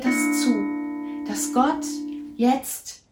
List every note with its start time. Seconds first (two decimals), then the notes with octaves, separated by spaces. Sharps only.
0.06 A#3 D4 E4 A#6 C#7